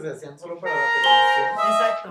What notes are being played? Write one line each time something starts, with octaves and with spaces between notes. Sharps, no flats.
A#4 A5
C5 G#5 G7
D#5 E5